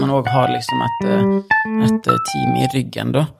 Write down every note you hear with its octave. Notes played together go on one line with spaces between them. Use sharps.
F#5
A#5
G3
A5
A3
E6
G5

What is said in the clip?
man òg har liksom et, eh, et eh, team i ryggen, da.